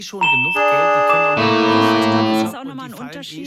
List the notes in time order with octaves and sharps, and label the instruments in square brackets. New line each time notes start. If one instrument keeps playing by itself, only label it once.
[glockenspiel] A#5 E7 G7
[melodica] D4 G#4
[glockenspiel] D6 E7
[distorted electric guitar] A2 [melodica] A3 A#3